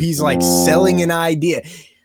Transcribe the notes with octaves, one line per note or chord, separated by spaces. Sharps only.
F2